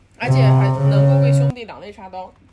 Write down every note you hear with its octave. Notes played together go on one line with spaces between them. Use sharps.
C3
C#3